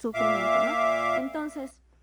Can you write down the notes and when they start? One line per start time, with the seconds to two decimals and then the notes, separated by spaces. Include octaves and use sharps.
0.14 A#2 E5 F5 D6